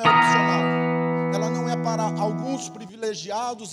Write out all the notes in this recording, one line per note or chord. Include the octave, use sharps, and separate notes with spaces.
E3 B3 A#5 D#6 F6